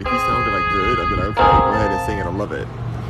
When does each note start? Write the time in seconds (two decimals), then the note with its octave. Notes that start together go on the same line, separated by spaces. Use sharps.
0.06 C4 G#4
1.37 A#3 C4 G#4
1.72 A5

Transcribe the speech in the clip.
If he sounded like good, I'd be like, okay, go ahead and sing it. I love it.